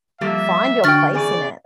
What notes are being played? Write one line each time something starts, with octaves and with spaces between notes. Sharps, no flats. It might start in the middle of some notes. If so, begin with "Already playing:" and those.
F3 G3 A#3 A4 E5
D3 D4 F#4 G5 F6 A6
E2 C#3 G#4 D5 G#5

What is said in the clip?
find your place in it.